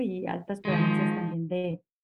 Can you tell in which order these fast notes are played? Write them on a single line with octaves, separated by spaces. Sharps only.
G#3 D#3 F3